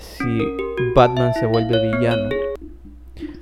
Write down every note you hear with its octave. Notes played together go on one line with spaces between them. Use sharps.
C#4
A#4
G4
F#4
A5
E5
E4
F5
C#5
B3
C#5
G#4